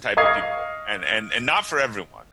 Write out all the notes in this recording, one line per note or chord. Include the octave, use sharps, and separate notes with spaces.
D#5 F5 C#6 D#6 G#6 C7